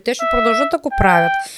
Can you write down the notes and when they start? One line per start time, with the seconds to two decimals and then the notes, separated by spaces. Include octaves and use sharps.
0.21 E5
0.92 G5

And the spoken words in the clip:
Те ще продължат да го правят.